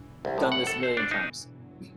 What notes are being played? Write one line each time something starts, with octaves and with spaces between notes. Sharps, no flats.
C2
A2
F#5
A4
C5
D4
D#4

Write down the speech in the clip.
done this a million times.